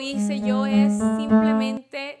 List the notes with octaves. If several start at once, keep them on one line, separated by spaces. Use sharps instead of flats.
G#3
G#3
G#3
A3
A3